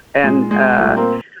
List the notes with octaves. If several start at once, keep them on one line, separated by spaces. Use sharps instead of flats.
A#2 G#3
G#3
A#2 G3 A3
A#3 C4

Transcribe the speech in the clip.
En